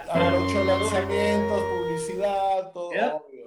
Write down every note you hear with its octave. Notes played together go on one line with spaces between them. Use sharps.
F#2 C6
A#4